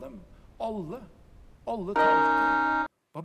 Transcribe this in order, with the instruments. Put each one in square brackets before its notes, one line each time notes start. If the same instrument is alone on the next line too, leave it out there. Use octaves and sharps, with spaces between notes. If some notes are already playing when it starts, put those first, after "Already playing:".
[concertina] C#4 D#4 [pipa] A#4 D#5